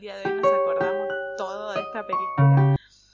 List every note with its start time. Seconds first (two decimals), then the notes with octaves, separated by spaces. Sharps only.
0.25 G4
0.43 C#5
0.80 G4
1.10 F#6
1.76 D#5
2.12 C#6
2.38 C#3
2.57 G4